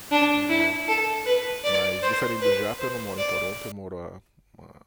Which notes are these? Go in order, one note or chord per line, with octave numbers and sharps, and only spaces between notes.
D4
E4
A4
B4
D5
C5
B4
C5
D5